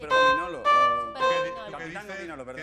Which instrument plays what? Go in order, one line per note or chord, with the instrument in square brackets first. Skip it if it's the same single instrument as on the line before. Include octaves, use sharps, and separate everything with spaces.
[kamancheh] C5
D5
C5